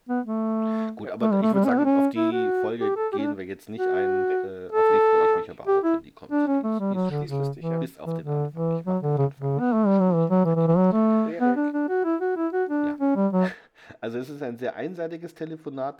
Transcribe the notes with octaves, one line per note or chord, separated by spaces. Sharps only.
B3
A3
A3
G3
A3
G3
C#4
B3
D4
C#4
E4
F#4
G4
A4
G4
C#4
D4
F#4
A4
G4
E4
D4
C#4
A3
G3
F#3
D3
C#3
E3
E3
D3
E3
F#3
D3
C#3
C#3
B3
A3
G3
F#3
E3
F#3
E3
E3
E3
F#3
A3
B3
D4
D4
F#4
E4
F#4
E4
F#4
D4
C#4
G3
F#3